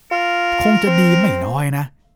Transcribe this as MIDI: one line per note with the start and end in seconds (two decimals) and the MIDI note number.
0.12 0.81 65
0.12 1.44 70
0.87 1.60 60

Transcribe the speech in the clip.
คงจะดีไม่น้อยนะ